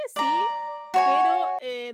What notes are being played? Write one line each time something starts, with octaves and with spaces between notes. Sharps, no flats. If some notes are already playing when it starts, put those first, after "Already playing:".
D5 A#5
F#4 C#5 G#5